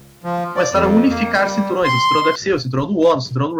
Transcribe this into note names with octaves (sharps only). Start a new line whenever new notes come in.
F3
D5
F2
A#3
G3
C6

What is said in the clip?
começaram a unificar cinturões, o cinturão do UFC, o cinturão do ONU, o cinturão do